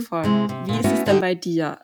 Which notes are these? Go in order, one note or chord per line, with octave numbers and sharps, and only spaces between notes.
C3 G#3 E4
C3
A#2 D3
A3 B3 C#4 E4 F#4
D3 D#4 G4